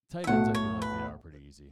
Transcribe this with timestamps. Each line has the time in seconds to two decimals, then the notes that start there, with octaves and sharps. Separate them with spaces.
0.24 E5
0.27 B1 A2 A3 F#4 F#5
0.55 C#5
0.82 B4